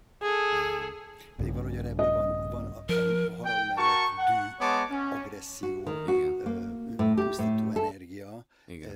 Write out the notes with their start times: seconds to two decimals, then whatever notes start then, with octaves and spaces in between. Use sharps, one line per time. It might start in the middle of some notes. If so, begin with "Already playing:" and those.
0.23 G#4 A4
1.38 A#1 G2 C#3
1.99 D#5
2.89 F3 A#4
3.45 G5
3.77 F#4 A#4 A5 C#6
4.19 F#5
4.60 G#3 B3 C#5 A5 D6
4.91 C#4
5.63 F#4
5.87 D#3
6.08 F#4
6.46 A#3
6.99 A2
7.17 G4
7.39 A2
7.76 A4